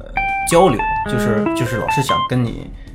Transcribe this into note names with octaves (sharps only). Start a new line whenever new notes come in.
G5
C#6
A5
G#3
E4
C5
A5
C6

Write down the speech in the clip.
交流，就是就是老师想跟你。